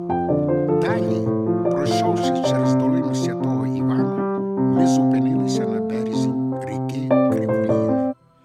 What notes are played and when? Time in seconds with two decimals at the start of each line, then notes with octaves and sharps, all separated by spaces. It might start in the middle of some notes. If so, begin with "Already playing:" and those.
Already playing: F3
0.09 F2 G5
0.29 D3 D5
0.48 F3 C5
0.68 F3 A4
0.87 A2 C5
1.07 A2
1.26 A2
1.46 F3
1.65 F3 D5
1.85 A2
1.91 F5
2.05 F3
2.18 F5
2.23 C4
2.44 C3 D5
2.63 C3
2.82 C3
3.01 C3
3.21 F3
3.40 C3
3.59 C3
3.79 C3
3.99 G3
4.18 G3
4.38 G3
4.57 C3
4.76 C4 F5
4.96 C3
5.15 C3
5.35 G3
5.55 A3
5.73 A3
5.93 A3
6.13 C3
6.32 C3
6.52 C4
6.71 C3
6.91 C3
7.11 C4 D5
7.29 A2 C5
7.49 A2 C5
7.69 A2 D5
7.88 C4